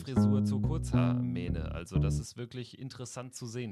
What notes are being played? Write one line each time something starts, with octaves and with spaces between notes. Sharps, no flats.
G#2
B1
B2
D1
D2